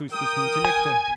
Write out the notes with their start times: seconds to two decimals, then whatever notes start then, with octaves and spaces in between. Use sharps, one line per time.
0.12 A#4 G5 D#6
0.65 G#5